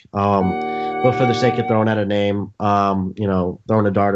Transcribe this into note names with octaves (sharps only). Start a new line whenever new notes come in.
D#2 A#2 A#3 F#5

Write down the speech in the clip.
Um, but for the sake of throwing out a name, um, you know, throwing a dart